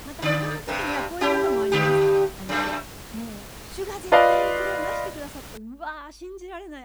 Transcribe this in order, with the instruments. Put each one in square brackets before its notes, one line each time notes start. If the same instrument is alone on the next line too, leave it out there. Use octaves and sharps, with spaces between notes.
[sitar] D3 D5
G2 C3
C#4 E4 G4
G2 D3 G4
F#2 A3
[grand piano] F4 B4 D5 D#5 F5